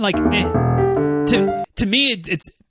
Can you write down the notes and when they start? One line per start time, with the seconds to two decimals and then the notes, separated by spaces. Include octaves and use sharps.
0.13 D#2
0.25 E2
0.43 A4
0.54 E1
0.78 G4
0.97 D3
1.35 G3
1.47 F5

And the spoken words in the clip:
Like, eh. To to me, it, it's